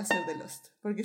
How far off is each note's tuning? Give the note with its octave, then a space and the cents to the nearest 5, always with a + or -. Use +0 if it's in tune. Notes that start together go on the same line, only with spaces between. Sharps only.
A#5 -35